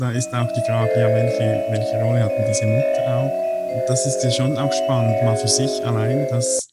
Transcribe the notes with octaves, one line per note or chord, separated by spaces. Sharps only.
F#3 C#4 E4 D#5
E5
D#5
A4
C5
D#5
C#5
G#3 C#4 E4 D#5
E5
F#5
D#5
E5
F#5
E5
C#5
C5
C4 D#4 F#4 C#5
D#5
C#5
D#5
D#5
E5
F#5
E5
F#3 C#4 F#4 E5
D#5
C5
F#4
G#4
D#5
C4 D#4 F#4 C#5
E5
E5
F#5
F#5
E5
D#5
C#5
A3 C4 D#4 F#4 G#4
F#4
E5
D#5
E5
E5
C#5
C5
C4 E4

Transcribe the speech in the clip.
da ist auch die Frage, ja, welche, welche Rolle hatten diese Mutter auch? Und das ist ja schon auch spannend, mal für sich alleine das,